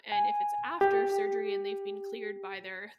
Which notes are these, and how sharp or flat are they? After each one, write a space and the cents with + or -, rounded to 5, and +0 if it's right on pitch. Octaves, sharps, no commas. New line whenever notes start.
G#5 -5
G4 +10